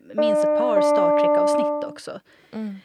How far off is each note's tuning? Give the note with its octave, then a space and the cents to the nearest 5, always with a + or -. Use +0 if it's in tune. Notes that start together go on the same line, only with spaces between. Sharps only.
D4 +45
D4 +10